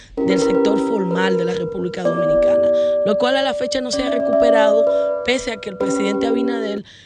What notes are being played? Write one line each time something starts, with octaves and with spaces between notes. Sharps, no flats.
C#4 E4 G4 A#4
B4
A#4
B4
A#4
B4
B3 E4 G4 D5
C#4 G4 D5
E5
D5
E5
D5
B4
C#4 G4 B4